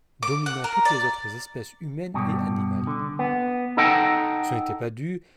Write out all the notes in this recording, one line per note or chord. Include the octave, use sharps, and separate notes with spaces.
D6
F#5
A#4
D5
G2 B2
D3
B3
D#4 A4 D#5 F#5 G5 A5